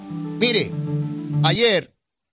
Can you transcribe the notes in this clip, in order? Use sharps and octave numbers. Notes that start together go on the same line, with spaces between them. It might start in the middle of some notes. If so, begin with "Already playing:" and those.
Already playing: G3 D4
E3
A4
A3
E4
D3
D3
A3
E4
D3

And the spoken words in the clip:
Mire, ayer